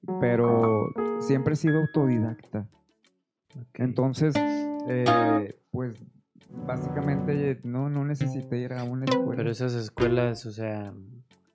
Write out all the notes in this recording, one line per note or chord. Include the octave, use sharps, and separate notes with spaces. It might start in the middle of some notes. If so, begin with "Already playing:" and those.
F#3
G#1 C#6
C#6
A#3 G#4
G#6
D#4
D4
C#4 D#4 F4
F2 A#2 D3 F#3 B3
C3
C4 B4
G1 B2 F4